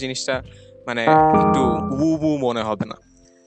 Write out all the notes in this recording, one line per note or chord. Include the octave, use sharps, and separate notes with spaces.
D#3
F2 G#3 D6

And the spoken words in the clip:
জিনিসটা মানে একটু উু বু মনে হবে না।